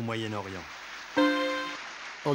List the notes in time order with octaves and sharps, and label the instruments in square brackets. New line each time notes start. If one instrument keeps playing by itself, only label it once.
[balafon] D4 [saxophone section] F4 C5